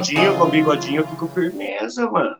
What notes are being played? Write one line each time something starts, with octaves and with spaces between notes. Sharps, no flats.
C#3 E3 F#3 A3 F4 F#4 G#4 D#5